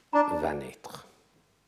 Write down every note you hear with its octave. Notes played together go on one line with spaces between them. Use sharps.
D4 A#5